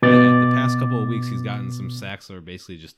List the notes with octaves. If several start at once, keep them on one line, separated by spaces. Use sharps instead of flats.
B2 D6 A6